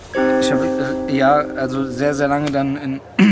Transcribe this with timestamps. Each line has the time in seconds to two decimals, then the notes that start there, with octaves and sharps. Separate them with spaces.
0.14 C4 D#4 G4 C5 G#6